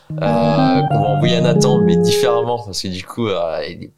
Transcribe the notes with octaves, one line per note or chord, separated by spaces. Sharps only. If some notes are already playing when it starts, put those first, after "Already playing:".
D#3
A#3 G#5
D#3
C4 G5
D3
D3 F5
D3
F3 D#5
D3
G#3 G#4
F3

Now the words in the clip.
euh, qu'on va envoyer à Nathan, mais différemment, parce que du coup, euh, il est